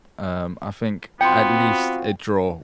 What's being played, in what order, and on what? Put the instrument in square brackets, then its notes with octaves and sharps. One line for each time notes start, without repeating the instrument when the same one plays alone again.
[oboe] B3 [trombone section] C4 F4 F#4 [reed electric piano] G5 [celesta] C6 C#7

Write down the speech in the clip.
Um, I think at least a draw.